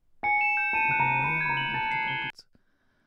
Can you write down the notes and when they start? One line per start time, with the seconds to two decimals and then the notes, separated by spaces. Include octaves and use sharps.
0.23 G#5 C#7
0.41 E7
0.57 G6
0.73 A5 D#7
0.90 A5 F#6
0.99 A#5
1.08 D#7
1.24 B5 C#7
1.41 B5 G#6
1.49 A#5
1.57 F#7
1.74 A5 A6
1.91 C7
2.08 G7